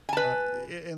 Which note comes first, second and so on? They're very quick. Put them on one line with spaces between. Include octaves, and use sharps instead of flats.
G#5 A5 B4